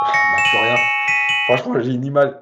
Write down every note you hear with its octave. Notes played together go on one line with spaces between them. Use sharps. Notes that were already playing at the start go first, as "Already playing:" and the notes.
Already playing: G#5 C#6 E6
A#6 C#7
E7
D#7 F#7
C#7 E7
B6 D#7
D#7 F#7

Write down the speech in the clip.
bah, plus rien. Franchement, j'ai une image.